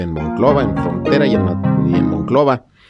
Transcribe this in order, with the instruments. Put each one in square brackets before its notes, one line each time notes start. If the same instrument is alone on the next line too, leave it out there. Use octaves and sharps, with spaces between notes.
[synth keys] F3 A#3 F4
C#2 C3 D#3 G#3 C#4
F2 C#3 G3 A#3 C#4
D#3 G#3 D#4 A#4 D#5
G2 G3 C4
C3 D#3 G3 C4
C#3 F3 G#3 C4 D#4